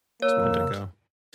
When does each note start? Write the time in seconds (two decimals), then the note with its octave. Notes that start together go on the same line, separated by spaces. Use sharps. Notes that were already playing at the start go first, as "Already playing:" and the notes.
0.22 A#3 C#5 E6